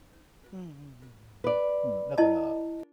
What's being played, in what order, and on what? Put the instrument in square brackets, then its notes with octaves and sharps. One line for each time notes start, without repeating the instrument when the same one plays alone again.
[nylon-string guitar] B4 D5
[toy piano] E4 D#5 A5